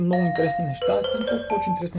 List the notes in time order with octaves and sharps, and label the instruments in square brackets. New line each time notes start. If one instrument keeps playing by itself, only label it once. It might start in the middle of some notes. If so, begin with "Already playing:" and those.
[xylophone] F5
F5
B4
C5
C5
D5
A5